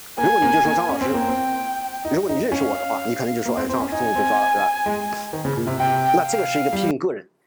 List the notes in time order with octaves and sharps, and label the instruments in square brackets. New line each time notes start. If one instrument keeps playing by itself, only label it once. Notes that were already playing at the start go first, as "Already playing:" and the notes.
[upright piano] A#3 [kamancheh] G#5
[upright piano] A#3
A#3
C#4
C4
[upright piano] A#3 [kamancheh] G5
[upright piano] C4
D#4
D#4
[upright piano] C#4 [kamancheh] F5
[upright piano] A#3
C4
C4
C#4
[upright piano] D#4 [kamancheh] G#5
[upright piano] C4
G#3
D#3
C#3
A#2
C3
[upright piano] C3 [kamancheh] G5
[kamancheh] F5
[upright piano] G3